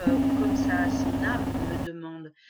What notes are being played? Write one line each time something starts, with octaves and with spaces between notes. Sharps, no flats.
D1 G1 C4 C#4